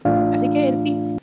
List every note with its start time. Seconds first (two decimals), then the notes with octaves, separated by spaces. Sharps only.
0.05 A2 E3 A3 D4 F4 F5